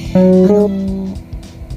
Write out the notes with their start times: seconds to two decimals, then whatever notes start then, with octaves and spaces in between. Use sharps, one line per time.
0.15 F#3
0.49 G#3